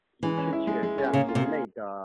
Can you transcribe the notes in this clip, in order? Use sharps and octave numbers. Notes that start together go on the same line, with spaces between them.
E3 G#3
C#4
E4
G#3
G#3
C#4
C#3 A#3
F4
C3
G#4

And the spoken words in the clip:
的的确确让国内的